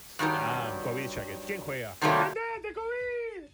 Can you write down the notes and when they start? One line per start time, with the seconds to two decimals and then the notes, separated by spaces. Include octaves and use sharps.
0.19 G2 D#3 F#3 G3
2.01 C3 D#3 F#3 G3 A3 A#3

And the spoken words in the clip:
Ah, COVID jacket. ¿Quién juega? ¡Andate, COVID!